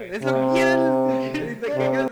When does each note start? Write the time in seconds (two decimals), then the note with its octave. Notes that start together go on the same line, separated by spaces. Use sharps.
0.23 C3
1.75 C3